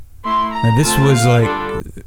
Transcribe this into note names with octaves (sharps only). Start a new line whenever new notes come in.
A3 E4 C6
A#5
A3 C4 F4 A5
F5
D3 G3 D4 F4 A4